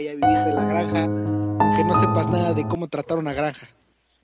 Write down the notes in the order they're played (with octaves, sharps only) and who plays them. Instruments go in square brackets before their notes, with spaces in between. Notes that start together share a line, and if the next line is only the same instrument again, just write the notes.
[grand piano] G#2 F#5
G#3
G#2
G#2
G#3 A5
A2 D#6
A2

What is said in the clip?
y a vivir de la granja, aunque no sepas nada de cómo tratar una granja.